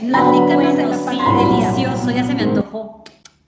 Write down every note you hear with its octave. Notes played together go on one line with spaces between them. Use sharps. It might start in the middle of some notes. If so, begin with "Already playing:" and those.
D3 F#3 B3 D4 B5
C6
C2 A#2 F#3 B5
D#3 G#3 C4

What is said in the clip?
Platícanos de la panadería. Sí, delicioso, ya se me antojó.